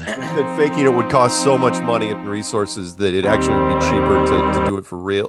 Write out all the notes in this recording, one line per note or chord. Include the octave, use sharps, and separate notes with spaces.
F3 C4 D#4
D#2 D#3 G3 C4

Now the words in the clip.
He said faking it would cost so much money and resources that it actually would be Right. cheaper to, to do it for real.